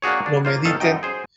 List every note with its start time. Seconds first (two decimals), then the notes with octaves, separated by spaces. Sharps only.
0.02 A#3 D4 F#4 G#4 C#5
0.26 D4
0.45 A#3 F4 C5
0.65 G1 D#3 A4 F5
0.80 F#2 D#4 G5
1.03 G#4 C5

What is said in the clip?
lo mediten,